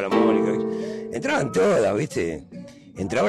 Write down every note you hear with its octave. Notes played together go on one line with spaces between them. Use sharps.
A3 A#3 E4 G4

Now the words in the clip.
la Mónica, ¿viste? Entraban todas, ¿viste? Entraba